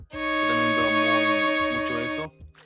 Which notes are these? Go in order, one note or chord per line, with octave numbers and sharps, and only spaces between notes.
D#4 C#5